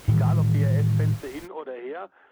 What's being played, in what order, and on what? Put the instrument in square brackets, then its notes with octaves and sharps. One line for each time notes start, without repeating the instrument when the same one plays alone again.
[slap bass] A2 D#3 E3 G3